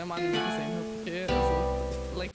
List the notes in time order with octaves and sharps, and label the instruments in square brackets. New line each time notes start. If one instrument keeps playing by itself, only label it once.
[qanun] F4
[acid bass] A3 [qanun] D5 F#5 G#5
[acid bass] C2 [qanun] G3 B3 G4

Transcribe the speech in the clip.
einem Anime gesehen habe, okay? Also, like